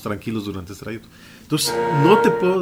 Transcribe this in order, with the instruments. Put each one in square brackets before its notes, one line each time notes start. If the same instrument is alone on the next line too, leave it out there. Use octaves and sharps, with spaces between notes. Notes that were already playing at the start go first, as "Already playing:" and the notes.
[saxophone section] F2 A#2 C#3 [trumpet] A#4